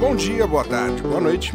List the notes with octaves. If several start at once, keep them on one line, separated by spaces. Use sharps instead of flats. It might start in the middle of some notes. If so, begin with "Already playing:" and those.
Already playing: G2
B2
D3
B2